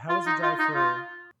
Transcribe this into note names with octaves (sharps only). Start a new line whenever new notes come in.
F4
D#4
F4
D#4
F4